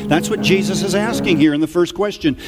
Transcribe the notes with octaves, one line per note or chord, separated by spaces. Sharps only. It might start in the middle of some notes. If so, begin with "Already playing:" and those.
Already playing: D#2 C#3 G#3
B3
D#2 C#3 G#3 B3 D#4
F4
B3
F#2 C#3 G#3 C#4